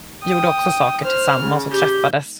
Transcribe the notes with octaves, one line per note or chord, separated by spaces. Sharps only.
G5 D#6
C5 F6
C#3
G4 G6